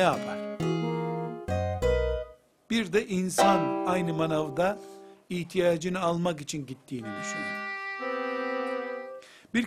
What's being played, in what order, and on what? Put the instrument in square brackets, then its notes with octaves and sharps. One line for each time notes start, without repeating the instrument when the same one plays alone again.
[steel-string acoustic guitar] G#3 C#4
[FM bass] E3 [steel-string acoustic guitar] F4 G#4 [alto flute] F#4
[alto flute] A#3
[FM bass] F#2 [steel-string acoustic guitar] C5 D#5 [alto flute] F#5
[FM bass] B1 [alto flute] A#4 [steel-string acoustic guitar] B4 D#5
[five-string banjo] G3 E4 C5 E5 G5
[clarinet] G#3 [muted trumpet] G4
[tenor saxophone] B3 [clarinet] C4 [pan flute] C5